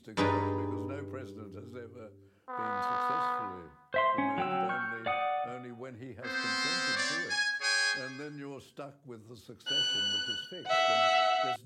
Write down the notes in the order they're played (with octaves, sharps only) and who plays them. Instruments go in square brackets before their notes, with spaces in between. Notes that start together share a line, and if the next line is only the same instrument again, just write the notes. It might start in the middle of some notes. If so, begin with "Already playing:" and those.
[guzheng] G2 D#4 G#4 B4 D5 A#5
[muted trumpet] B3
[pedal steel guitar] C5 E5 C6
C#4
F#3 G5 E6
C#6 F6 G6
D5 F#5 D#6
[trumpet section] B3 C4 C5
C4 C#5 D5
G#5
G#4 C#5 G5 G#5
[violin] F#6
E5 F#5